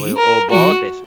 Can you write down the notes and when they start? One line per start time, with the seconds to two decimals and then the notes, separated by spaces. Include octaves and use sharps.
0.17 A#4
0.51 F#4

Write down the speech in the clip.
o, Bootes.